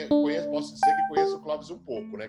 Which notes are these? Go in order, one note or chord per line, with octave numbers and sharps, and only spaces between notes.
D4
G5
G4